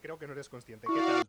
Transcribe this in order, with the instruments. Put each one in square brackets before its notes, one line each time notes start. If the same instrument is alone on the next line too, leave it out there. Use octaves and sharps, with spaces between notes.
[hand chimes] E4 C#6 [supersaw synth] F#4 D5 F5